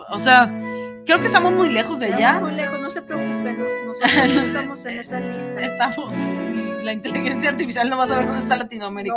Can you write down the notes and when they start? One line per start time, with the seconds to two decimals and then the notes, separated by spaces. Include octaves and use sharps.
0.11 A2 E3 A3 E4
0.62 B4
1.10 B2 A3 C#4 E4 C#5
1.60 E5
2.10 C#3 F#3 A3 C#4 E5
2.60 C#5
3.09 C#3 A3 E4 C#5
3.58 B4
4.08 F#2 E3 B3 E4 E5
5.08 C#3 F#3 B3
5.57 E5
6.06 B2 F#3 A3 C#4 E4
6.56 C#5
7.05 A2 F#3 C#4 E4
8.05 E2 B2 A3 E4 A4